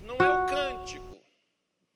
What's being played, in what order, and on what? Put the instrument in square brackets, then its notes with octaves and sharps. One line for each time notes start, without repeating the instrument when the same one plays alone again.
[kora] F#4